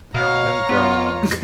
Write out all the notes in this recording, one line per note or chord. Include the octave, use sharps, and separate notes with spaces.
B2 C#5 F5 A#5
B3 F4